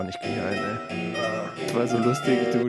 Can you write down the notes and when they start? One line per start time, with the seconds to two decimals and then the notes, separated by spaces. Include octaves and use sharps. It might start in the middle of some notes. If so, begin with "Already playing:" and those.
Already playing: F5
0.22 D#2 C#3 E3 G#3 B3
0.51 D#5
0.56 E5
0.90 A#1 G#2 E3
1.14 D#5
1.23 E5
1.56 D2 C3 E3
1.89 F5
2.02 E5
2.15 F5
2.23 E2 B2 G3 A#3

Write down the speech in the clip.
und ich gehe hier ein, ey. Uh. War so lustig, du